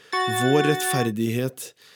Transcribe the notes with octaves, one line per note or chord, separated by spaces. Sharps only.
F#4 A6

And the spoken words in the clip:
vår rettferdighet,